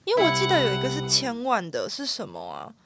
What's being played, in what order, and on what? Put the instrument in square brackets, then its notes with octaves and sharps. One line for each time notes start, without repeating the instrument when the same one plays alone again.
[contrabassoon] C2 [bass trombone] C3 [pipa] E4 [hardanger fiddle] F#5